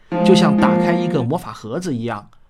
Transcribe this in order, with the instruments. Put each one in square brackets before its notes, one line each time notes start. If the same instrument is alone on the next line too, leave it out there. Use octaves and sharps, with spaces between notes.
[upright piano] F3 [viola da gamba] G#3
[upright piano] F3 [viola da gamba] A#3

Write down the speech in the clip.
就像打开一个魔法盒子一样。